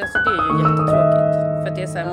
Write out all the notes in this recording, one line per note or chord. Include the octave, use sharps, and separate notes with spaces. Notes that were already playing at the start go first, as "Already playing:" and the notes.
G#6
F#6
E6
D#6
D#3 A3 C#6
E6
D#6
D#5
E5